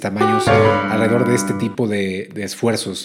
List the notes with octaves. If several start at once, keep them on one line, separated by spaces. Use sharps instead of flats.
F#4 G4 D6
G#2 B2 A4 C#5 F5
G2 B5